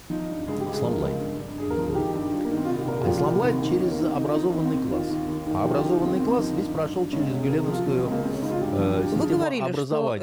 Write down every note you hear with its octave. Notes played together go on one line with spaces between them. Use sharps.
F3 D#4
G2
C#2 G#4
G4
C#2
G#4
F3 A#4
C#2
G2
G2
G2 G#4
A#4
F3
G#4
D#3 G4
G2 G4
G2 F4
A#3
D#3
C4
F4
C2 D#4
G4
A#2 A#4
G#4
F4
F3 G4
F4
C2 G4
A#3
D#2 C4
D#2
D#3 C#4
A#3
D#3
C4
D#3 D#4
F4
D#3 D#4
C#4
D#3 C4
C4
D#2
D#3 F4
D#2
D#2
D#3
F3 G4
F4
G4
C#3
D#4
D#2 C4
D#2 C4
F3 D#4
G2
G2
G2
C#2 C#4
C4
C3 C#4
G#4
C3 A#4
G#4
F3
F4
F3 C#4
C4
C#2
A#3
C#3 C4
C#4
C#2 D#4
F4
G2 G4
F3 G4
G2 G4
F3 G#4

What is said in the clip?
ислам лайт сделать. А ислам лайт через образованный класс. А образованный класс весь прошел через Гюленовскую э, систему Вы говорили, образования.